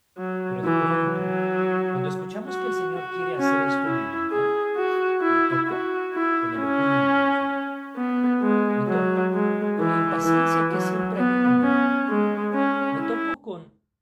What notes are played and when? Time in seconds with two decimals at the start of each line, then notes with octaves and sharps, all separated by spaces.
0.18 F#3
0.64 E3
1.10 F#3
2.47 F#4
2.93 F#4
3.39 C#4
3.85 E4
4.30 G#4
4.76 F#4
5.21 E4
5.68 F#4
6.13 E4
6.59 C#4
7.96 B3
8.42 G#3
8.87 F#3
9.34 G#3
9.79 E3
10.25 E3
10.71 F#3
11.17 B3
11.63 C#4
12.09 G#3
12.54 C#4
13.00 E4